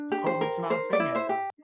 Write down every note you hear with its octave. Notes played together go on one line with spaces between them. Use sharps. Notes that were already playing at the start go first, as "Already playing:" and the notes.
Already playing: D4
G4
C5
A#4
A#4 C5
D5
E4
C5 E5
G4